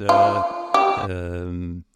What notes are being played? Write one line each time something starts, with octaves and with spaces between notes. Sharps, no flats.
F4
G4